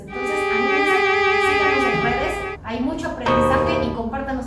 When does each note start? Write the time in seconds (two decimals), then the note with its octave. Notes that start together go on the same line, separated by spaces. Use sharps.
0.12 G4 G#4
3.26 D#2 B2 C5 A#5 C#6 D#6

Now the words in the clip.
Entonces, anímense, síganos en redes, hay mucho aprendizaje y compártanos